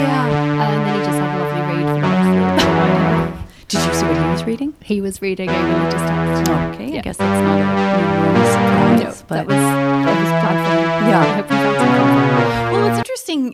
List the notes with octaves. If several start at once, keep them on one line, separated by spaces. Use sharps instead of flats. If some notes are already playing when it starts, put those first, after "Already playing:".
Already playing: D3
D3
D3
F#2 F#3
E2 E3
E2 E3
E2 E3
G2 G3
G2 G3
A#2 A#3
C#3 C#4
E3 E4
E3 E4
D3 D4
C#3 C#4
B2 B3
A#2 A#3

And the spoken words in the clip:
Yeah. Uh, and then he just had a lovely read for the rest of the, the ride home. Did you see what he was reading? He was reading a religious text. Okay, I guess that's not a, an enormous surprise. No, but that was. I was glad for him. Yeah. I hope he found some comfort. Well, it's interesting.